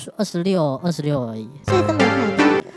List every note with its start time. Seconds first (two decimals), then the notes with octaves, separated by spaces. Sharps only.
1.68 G#2 C5 E6
2.00 G3 C#4 G4 A4 F5
2.39 D4 D#4 F#4 G4 A4 B4